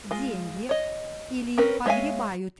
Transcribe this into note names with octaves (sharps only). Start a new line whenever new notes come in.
G#3 F4
C#5 D#5
C4 C#4 A#4 B4
G#3 C#5 E5 F5 G#5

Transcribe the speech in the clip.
деньги или погребают